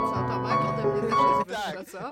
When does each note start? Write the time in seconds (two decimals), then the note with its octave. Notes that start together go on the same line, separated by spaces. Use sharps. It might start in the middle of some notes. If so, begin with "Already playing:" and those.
Already playing: B1 A3 B5 C#6
0.16 B2
0.50 D2 C#6
0.84 G#3
1.12 C#6
1.19 C#4 B5